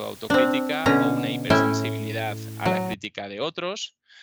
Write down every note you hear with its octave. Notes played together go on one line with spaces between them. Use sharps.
C4 D4
B2 D3 C#4 A#5
A2 C#4 E4 E5 G5
F#3